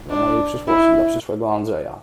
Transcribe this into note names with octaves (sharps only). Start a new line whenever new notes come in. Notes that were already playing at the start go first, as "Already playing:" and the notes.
D4
E4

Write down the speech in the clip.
dla mojej przyszłości, dla przyszłego Andrzeja.